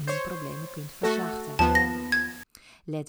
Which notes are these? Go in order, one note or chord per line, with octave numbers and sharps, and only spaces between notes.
C5 C#5
A3 F#4 A4
D#2 F3 B3 A5
A#6
G#6